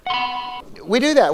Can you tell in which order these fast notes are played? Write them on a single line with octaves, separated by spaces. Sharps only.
F#5 C6 B5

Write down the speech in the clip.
we do that.